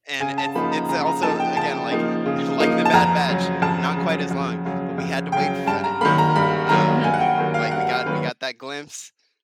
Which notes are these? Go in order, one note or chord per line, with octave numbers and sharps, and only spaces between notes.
C#3 G#5
A5
F3 A#3 D#4 B5
A#5
C#3 A#5
A#5
F3 A#3 D#4 A5
G5
C#3 A5
F3 A#3 D#4
C#3
F3 A#3 D#4
A5
F2 A#5
C#3 F#3
F2 A5
C#3 F#3
F2
C#3 F#3
F2
C#3 F#3 G5
G2 A5
A#5
D#3 F#3 A#3 B5
A#5
G2 B5
D#3 F#3 A#3 A#5
G2 G#5
F#5
G5
D#3 F#3 A#3
F5
G2 F#5
F5
D#3 F#3 A#3 B4